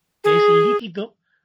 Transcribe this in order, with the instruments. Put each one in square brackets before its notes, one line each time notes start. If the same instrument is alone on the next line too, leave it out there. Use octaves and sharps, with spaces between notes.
[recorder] G#4